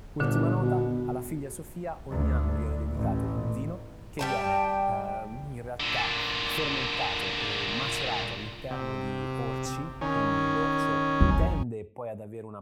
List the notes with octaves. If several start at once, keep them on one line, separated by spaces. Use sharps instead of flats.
G1 A#2 D3 D4
B2
D2
A1
G3 G5 A5
A#2 D3
C3
D#3 C#4
F2